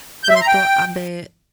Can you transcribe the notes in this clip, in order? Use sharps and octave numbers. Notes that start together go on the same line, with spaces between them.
G6
E5
C6
A#5
G5